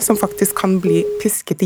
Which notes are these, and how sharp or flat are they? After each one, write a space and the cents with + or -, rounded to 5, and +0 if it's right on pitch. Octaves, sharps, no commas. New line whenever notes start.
G#4 -10
G#4 +0